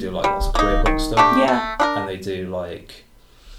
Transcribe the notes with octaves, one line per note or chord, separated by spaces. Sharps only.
G3
A#3 D#4
D#3
A3 D4 G4
A3
D4 G4 A#4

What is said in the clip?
do like lots of queer punk stuff. yeah, and they do like